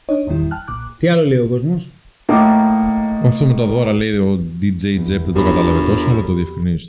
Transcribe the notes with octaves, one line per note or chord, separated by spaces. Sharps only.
D4 D#4 C#5 D#5
E2 G2 A#2 D#3 G3 E4
G5 A5 F6 F#6
B1 A#2 D6 F#6
A2 A#3 D#4 D6 D#6
E2
G1 F#2 G4 B5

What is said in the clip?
Τι άλλο λέει ο κόσμος; Αυτό με τα δώρα λέει ο DJ Jeb δεν το κατάλαβε τόσο, αλλά το διευκρινίζεις